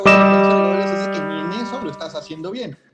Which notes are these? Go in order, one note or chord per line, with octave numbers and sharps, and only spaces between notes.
G3 D#5 D6 E6 E7